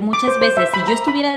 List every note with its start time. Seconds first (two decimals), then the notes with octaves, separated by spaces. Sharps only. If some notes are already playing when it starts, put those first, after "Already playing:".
0.13 D6
0.28 C5
0.42 C5
0.57 E5
0.74 B5
0.88 A#5
1.08 B5